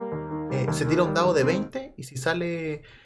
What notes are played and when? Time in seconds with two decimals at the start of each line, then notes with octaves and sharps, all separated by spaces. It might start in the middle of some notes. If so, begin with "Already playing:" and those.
Already playing: G3 A#3
0.12 D#2
0.31 D#3
0.50 G3
0.68 D#2
0.86 D#3
1.06 G3
1.24 D#2
1.43 D#3 C4